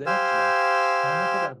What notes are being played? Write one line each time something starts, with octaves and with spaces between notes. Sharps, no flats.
G4 C5 F5 G#5 E6